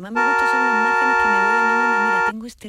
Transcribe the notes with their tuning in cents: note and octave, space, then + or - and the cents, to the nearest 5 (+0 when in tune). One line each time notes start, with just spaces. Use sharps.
F#4 +0 A#4 -5 A5 -5